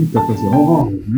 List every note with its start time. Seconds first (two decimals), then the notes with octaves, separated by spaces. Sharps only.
0.16 E1 A5
0.35 E2
0.53 B2 G5